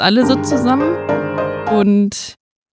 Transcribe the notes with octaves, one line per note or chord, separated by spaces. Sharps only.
G1 G2 D#3 G#3 G4 A#4
A#4 D5
G#4 C5
G1 G2 D#3 G#3 A#4 D5
C5 D#5
F5 G#5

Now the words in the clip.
alle so zusammen und